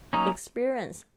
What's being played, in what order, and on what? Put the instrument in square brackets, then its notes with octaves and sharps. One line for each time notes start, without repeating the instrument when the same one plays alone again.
[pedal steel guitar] F#3 A#3 C#4 D#4